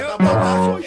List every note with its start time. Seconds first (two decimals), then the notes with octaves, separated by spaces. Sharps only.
0.20 F#3
0.26 F#2
0.33 A2
0.39 F#2